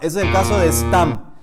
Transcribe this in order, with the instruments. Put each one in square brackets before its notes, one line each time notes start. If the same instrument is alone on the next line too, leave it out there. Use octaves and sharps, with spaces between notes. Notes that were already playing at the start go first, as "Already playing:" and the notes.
[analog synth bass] F2 [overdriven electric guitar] A#2
[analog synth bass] E2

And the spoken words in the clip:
Ese es el caso de Stam.